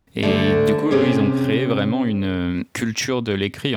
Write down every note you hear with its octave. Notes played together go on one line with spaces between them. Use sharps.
D2 D3 A3
C3 C4 C#4 G4 G#4